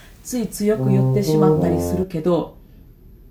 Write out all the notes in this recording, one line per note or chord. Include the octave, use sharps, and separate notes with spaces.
C3
D#3
F2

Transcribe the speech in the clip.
つい強く言ってしまったりするけど、